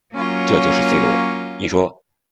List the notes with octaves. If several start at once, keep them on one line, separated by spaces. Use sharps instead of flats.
F#3 A#3 C#4 F4 C#5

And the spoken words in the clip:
这就是 C 罗。你说